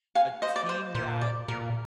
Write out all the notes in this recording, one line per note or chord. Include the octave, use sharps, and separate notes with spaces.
F5 G#5
C5 D#5
D5
C5
A#2 C5
D5
A#2 A#4